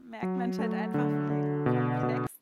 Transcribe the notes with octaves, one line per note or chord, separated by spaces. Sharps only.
F#3
A3
D3
D3
B2
B2